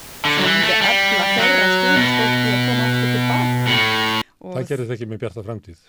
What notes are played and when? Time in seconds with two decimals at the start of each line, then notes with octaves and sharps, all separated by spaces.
0.25 D3
0.37 F#3
0.44 E3
0.63 A3
0.82 G3
1.39 F#3
1.96 B2
3.67 A2